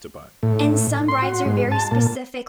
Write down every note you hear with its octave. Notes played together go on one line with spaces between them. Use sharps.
A2
C6
F#4
G#2
A5
A#2